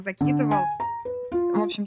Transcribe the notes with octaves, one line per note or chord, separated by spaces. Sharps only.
D3
G#5
A#5
B4
F4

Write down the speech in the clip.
закидывал. В общем,